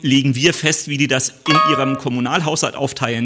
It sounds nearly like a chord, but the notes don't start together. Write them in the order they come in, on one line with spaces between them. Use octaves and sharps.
C#6 C#5 D#5